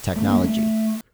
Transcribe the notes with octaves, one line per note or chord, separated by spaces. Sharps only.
A3
C#4
A#3
C#4
A3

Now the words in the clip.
technology.